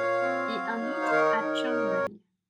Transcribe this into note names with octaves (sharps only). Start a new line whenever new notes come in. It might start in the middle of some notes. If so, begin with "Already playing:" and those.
Already playing: A#2 C#5 F5
C4
F#3
D#4
C5
D#3 A#4 C#5
D#4
C3